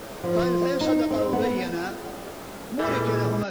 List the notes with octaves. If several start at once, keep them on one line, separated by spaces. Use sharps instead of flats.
F3
D#4
C4
B3
A#2 E3 G3 G#3 A4 G6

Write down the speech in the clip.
قال فإن صدقا وبينا بورك لهما